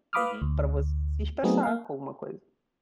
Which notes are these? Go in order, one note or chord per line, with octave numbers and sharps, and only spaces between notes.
B4 F5 B5 D6 D#6 F6
D2
F#3 A3 B3 C4 D#4 G#4
A#3 F5